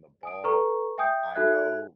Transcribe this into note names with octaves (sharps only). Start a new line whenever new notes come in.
G#5 D#6 D7
A4 B4 A#5 C#6
E5 G5 G#5 D#6 G6
D#4 F#4 A4 E5 F#6 G#6